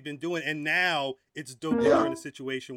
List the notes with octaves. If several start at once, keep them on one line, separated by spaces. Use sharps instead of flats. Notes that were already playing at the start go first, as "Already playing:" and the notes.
A#3
A#4
C#4
E4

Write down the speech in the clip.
been doing? And now it's dope yeah. you're in a situation